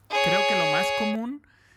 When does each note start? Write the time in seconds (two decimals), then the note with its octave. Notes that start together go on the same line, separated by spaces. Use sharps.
0.10 G#4 C#5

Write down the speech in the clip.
creo que lo más común,